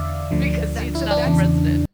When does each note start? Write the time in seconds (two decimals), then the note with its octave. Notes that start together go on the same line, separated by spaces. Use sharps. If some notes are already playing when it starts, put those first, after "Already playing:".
Already playing: E2 D3 D5 E5 F5
0.31 D2 D3 F3
0.95 E4
1.11 D4
1.27 E2 C#3 E3